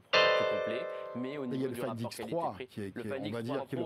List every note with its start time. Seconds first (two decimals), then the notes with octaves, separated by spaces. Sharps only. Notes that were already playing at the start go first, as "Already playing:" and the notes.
0.13 G4 A4 B4 C5 D5 D#5